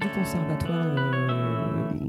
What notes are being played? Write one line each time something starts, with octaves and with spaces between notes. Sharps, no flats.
D3 F#3 A3 C#4 A4
E3 B3
B4
C#5
E3 A3 C#4 E5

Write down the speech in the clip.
du conservatoire euh,